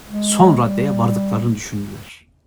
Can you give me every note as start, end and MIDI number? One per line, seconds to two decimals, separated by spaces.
0.10 0.60 56
0.65 1.52 55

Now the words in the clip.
son raddeye vardıklarını düşündüler.